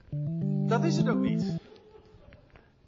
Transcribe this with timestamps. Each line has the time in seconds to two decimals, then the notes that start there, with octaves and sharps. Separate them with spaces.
0.12 D3
0.27 E3
0.41 D3 G3
0.98 E3 A3
1.13 G3 C4
1.26 E3 A3
1.42 G3
1.49 E3